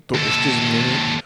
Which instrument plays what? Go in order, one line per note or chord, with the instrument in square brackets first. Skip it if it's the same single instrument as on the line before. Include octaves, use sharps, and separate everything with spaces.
[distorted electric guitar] D#2 A4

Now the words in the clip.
to ještě změnit,